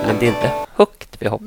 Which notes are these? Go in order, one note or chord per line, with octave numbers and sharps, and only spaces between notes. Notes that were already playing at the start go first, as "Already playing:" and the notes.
Already playing: G3 D4 E4 G4 B4
B2
A3 D5
A3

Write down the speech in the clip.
Men det är inte högt vi hoppar.